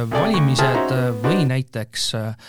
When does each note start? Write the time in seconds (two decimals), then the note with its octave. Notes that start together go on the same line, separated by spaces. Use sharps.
0.11 C2 A3 G#4 A4 D5 G5
0.34 D2 C#6
0.59 G4 G#4 C5 E5 A5 F6
0.74 C#4 D#4 F#4 C5 E5 A#5
0.96 B3
1.24 D4 D#4 F#4 B4 C5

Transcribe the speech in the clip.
valimised või näiteks